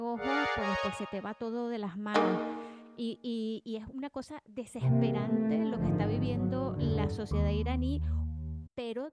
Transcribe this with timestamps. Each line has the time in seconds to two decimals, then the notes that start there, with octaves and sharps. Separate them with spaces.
0.17 G#4 A#4 D5 F5 F#5
0.56 C#5 D#5 G#5 A#5
2.14 A#3 D#4 G#4
4.81 C3 E3 A#3
5.26 A3
5.77 G#1 D3 D#3 F3
6.33 F#3
6.76 E2 G2 D3
7.31 D#2